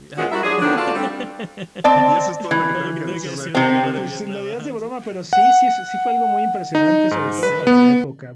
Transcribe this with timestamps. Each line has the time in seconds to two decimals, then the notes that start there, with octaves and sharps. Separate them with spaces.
0.18 A#2 E3 G#3 C#4 F4 F#4
0.32 G3 E4 F#4 A#4 E5
0.44 F3 F#3 D4 G#4
0.62 D3 D#3 F3 F#3 B3 D4
0.77 D4 F4 F#4 A4 D5 F5
0.95 G3 A3 C4
1.84 C4 D5 A5
2.51 E3
3.55 C3 C4
5.33 F#5
6.75 D#4
7.11 G#2
7.43 B4
7.67 B3